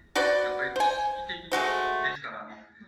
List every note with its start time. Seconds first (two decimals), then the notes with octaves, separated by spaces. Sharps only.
0.15 F#4 B4 C5 D5
0.76 C5 G#5
1.52 G#3 A3 F#4 C5